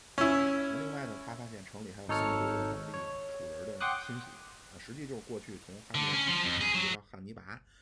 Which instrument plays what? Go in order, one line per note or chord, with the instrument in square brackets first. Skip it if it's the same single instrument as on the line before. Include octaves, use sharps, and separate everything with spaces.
[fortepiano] C#4 E4
[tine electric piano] G#1 D#4 A4 C#5 F6 C#7
C#5
F#5 G5 C6 D6 D#6 F#6
[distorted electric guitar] D3
C#4
F3
F2
G#4
F#3